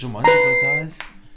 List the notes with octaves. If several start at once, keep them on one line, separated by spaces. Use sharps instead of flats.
B4 A#5 C7